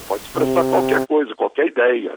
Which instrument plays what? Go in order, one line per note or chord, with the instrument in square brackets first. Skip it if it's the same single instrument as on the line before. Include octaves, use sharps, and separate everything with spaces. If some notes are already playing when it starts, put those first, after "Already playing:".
[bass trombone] C3